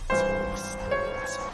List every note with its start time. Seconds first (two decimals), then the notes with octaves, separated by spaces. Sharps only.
0.10 G#1 G2 E3 C5
0.91 C#5